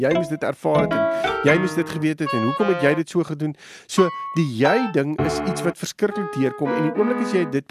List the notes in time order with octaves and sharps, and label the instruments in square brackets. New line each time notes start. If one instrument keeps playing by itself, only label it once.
[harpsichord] E4 C5
E3 G#3
[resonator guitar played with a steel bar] C#4 E4
[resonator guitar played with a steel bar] G4 A4 A#4 [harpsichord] F#5 D6
[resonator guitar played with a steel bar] G2 D#3 [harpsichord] A#4 C6
[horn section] C#5
F3
[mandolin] B5 C#6
[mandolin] A4 [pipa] A#4 G5
[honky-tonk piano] D2
[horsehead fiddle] G#4
A#3 B4
G#3 B3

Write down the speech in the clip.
jy moes dit ervaar het en jy moes dit geweet het en hoekom het jy dit so gedoen? So die jy ding is iets wat verskriklik deurkom en die oomblik as jy dit